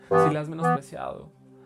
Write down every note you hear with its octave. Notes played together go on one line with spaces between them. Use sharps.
G2 E3 B3
E3 B3